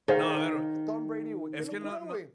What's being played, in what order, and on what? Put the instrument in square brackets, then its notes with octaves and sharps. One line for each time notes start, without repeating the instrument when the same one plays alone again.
[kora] D#3 [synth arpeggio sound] G#4 C5 F5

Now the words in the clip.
No, a ver. Tom Brady, güey. Es que no, locura, no, güey.